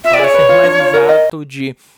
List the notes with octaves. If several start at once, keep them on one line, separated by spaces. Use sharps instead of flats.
F4 E5
G#4 D5
C#5
B4
F4
D4
F4
A#4
D#5